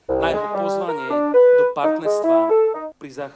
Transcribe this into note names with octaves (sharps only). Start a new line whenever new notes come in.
C2
G#3
G3
A#4
D4
B4
D#4
G#3
E4
A4
D#4